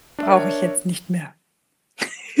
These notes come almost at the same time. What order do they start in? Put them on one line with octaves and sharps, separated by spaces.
D4 E5 A#4 C#5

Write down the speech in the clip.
brauche ich jetzt nicht mehr.